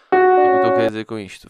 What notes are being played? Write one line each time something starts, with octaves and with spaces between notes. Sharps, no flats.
F#4
D4
C#4